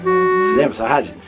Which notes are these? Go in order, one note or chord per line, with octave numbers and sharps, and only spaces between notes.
F#4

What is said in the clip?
Você lembra essa rádio?